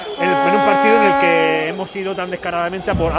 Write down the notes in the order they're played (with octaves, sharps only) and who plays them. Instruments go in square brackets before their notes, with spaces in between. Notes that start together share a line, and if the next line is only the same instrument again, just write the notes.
[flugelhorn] C#4